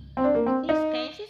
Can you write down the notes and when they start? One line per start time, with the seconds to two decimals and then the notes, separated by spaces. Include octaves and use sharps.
0.17 C4
0.24 D4
0.35 A#3
0.46 C4
0.69 D#4